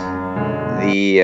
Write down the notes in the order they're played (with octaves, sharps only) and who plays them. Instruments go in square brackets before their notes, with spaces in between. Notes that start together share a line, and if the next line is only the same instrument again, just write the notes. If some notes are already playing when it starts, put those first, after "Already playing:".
Already playing: [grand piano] F#2 [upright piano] F#3
[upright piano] F#3
[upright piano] D3 [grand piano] G#3
[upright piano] B2